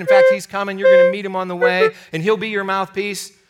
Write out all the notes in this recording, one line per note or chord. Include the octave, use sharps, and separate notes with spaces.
C5
C5
B4
A4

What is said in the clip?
In fact, he's coming. You're going to meet him on the way, and he'll be your mouthpiece.